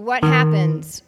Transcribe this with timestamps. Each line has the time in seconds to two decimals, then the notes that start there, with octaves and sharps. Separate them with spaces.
0.23 D#3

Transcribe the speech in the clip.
what happens